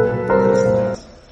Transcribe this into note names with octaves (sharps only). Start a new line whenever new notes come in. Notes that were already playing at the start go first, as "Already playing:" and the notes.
Already playing: A#2 F#3 A4 B4
A#2
G3 A#4 C5
G3
A#2